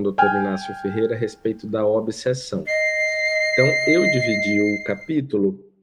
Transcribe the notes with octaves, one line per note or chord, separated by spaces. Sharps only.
G5 G#5 F6
D#5 C7